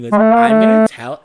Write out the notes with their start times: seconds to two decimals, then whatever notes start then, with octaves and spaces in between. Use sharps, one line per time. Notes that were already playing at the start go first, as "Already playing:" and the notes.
0.12 G#3
0.19 A3
0.34 A#3
0.48 A3